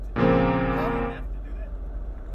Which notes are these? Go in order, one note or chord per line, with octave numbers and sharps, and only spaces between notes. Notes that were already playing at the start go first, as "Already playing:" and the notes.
A#2 C#3 F3 A#3 C4